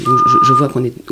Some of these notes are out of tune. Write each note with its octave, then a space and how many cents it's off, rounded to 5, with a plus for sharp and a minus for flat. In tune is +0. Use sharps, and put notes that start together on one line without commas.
D#6 -45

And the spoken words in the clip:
Donc je, vois qu'on est,